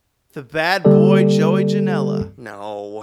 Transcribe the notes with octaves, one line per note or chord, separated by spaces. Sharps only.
D3 G3 A#3 G4 A4 D5